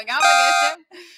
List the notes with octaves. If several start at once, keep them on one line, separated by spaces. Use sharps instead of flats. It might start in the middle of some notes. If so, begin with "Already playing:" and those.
F5 G5 D#6